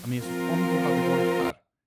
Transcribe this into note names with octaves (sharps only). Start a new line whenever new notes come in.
F3 C4 F4 A#4